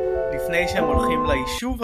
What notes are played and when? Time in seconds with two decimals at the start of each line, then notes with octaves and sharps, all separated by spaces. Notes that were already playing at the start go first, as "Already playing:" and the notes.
Already playing: F#4 A4 C5
0.15 E5
0.37 C5
0.59 G5
0.77 A3
0.81 B3 C6
1.03 C6
1.25 A5